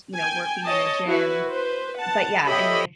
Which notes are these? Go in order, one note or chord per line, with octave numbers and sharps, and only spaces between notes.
G5 G#5
C#5 D#5 A5
E4 F#4 B4
B4 C5
F#5 A5
G4 A4 C#5 D#5 E5 B5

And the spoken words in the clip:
you know working in a gym but yeah, I mean, if